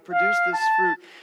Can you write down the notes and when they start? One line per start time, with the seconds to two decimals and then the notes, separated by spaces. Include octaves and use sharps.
0.12 F5
0.53 A5